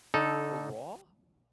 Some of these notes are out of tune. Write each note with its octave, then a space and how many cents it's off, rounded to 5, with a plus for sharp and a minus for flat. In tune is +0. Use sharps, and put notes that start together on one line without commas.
D3 -25 D#4 +0 A4 -10